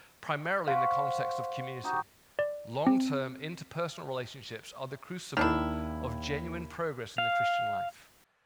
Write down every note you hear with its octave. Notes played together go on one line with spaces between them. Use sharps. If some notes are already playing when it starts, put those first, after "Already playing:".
C5 F5 F#5 C#6
D#4 F#4 G4
D5
C4
D#2 D#3 D4 E4
F5